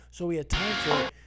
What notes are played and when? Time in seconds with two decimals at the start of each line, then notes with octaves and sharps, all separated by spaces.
0.54 F#3 A#3
0.91 C4 C5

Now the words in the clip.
So we had time for it.